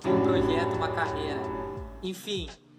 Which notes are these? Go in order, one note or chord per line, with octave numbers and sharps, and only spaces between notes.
F#2 A2 F#3 G3 C#4 D4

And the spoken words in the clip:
tem um projeto, uma carreira. Enfim,